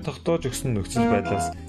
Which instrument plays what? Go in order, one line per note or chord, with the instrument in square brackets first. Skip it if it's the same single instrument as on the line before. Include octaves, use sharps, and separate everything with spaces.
[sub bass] D#1
[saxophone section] A#3
E2 E3 F5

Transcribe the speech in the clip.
тогтоож өгсөн нөхцөл байдлаас